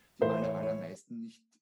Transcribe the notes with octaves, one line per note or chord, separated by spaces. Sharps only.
A2 E3 C5
C#5
C#5